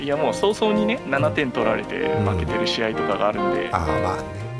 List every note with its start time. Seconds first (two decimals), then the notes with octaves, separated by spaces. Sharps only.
0.15 F3 C4 D#4 A#4
0.62 F3 C4 D#4 C5
1.07 G2 F3 C4
1.53 C3 F3 D#4 G4 C5
2.00 G3 D#4 A#4
2.45 F3 C4 F4 C5
2.91 D#3 A#3 G4
3.37 G3 C4 F4
3.84 A#2 A#3 D#4 C5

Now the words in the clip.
いやもう早々にね7点取られて負けてる試合とかがあるんで、うん、ああまあね。